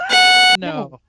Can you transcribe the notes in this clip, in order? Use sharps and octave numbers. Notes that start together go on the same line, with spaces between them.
F#5